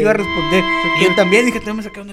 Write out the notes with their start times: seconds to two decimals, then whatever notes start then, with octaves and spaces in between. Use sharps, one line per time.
0.21 E4 C6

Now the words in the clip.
iba a responder. Y yo también dije, también me saqué onda